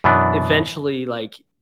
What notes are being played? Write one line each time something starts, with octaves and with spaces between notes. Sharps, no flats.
F#2 B2 E3 B3 D4